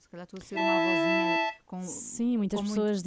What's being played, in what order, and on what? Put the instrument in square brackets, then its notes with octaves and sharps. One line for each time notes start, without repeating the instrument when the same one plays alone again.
[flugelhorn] E4 [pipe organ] E5 A5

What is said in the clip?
Se calhar estou a ser uma avózinha com. Sim, muitas com pessoas muito...